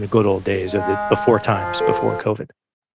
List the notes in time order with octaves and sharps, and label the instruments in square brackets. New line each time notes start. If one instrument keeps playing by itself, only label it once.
[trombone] G#3
F3
[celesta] A4